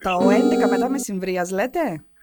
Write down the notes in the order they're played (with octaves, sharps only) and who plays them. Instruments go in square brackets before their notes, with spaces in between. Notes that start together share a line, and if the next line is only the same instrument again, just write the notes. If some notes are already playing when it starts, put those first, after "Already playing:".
[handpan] G3 B3 G#4 [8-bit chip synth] C4 A#4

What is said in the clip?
Το 11 μετά μεσημβρίας λέτε;